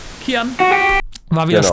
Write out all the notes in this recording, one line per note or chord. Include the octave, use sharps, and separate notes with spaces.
F#4
G4